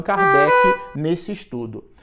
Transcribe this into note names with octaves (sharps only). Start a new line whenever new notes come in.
G4
B4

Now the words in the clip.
Kardec nesse estudo.